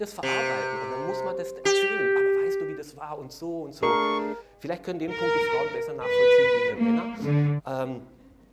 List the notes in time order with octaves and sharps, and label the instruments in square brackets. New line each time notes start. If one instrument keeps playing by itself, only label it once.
[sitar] C3
G4
[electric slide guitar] A3 D4 G#4 [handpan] A#4 [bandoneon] C#6
[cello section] A#4
B4
A#3
D3